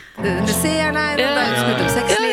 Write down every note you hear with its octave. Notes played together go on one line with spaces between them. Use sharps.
E2 C3 F3 A3
A3
A#3 G#4 E5 F#6 A#6
C2 C#3 C#4 A#4 D6 G6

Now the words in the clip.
eh, museet aleine, Ja. hun spurte om sexlivet,